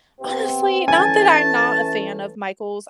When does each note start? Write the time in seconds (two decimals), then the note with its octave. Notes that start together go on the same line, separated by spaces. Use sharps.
0.21 C3 B3 C4
0.88 E3 A3 C#4 G#5 A5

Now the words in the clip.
honestly, not that I'm not a fan of Michaels.